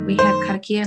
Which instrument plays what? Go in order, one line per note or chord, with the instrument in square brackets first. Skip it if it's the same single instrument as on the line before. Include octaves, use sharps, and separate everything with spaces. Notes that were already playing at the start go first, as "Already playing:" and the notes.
Already playing: [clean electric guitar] F#2 D#3 A3 D#4
[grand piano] C5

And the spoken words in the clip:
we have karakia,